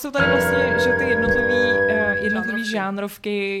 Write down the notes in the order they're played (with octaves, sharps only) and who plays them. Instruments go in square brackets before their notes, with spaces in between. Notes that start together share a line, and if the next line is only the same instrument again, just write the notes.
[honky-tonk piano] F1 F6 [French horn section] G2 B4 [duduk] A#4 [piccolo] G#6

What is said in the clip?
jsou tady vlastně že ty jednotlivý, uh, jednotlivý žánrovky,